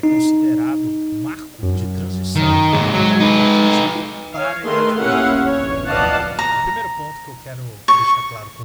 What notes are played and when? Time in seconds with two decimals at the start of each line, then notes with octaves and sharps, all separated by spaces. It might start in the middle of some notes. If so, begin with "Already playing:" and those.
0.03 D#4
1.63 F#2
2.36 D#3
2.73 D#2 G#2 G#3
2.92 F#3
3.20 D#4 B4
4.33 C#5 F5
4.63 D#3 A3 G#4 A#4 B4 C6
4.97 A#3 C#4 E4 G4 F5 F#5
5.45 C#5
5.86 B4 D5 D#5 F5 F#5 A5
6.39 A#5
7.88 C#6